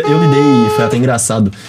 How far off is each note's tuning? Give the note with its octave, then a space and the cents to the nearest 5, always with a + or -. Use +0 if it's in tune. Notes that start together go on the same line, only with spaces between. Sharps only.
G#4 +45